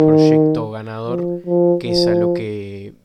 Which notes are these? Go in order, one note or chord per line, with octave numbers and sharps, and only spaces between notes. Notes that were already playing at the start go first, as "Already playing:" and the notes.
Already playing: D#3
F3
F3
F3